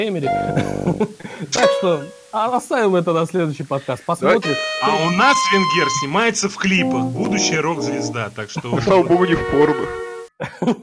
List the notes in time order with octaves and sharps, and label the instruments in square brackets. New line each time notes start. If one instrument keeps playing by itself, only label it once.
[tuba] G1 [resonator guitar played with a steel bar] A#4 F5
[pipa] B4 C#5
[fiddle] D#5
C6
[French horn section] F3 C4
A#2 F3 D#4 F#4
A#2 D4 D#4 G#4
[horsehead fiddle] F#4 A#4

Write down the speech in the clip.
Эмери. Так что а, оставим это на следующий подкаст. Посмотрим. А у нас Венгер снимается в клипах. Будущая рок-звезда. Так что... Слава богу, не в порно.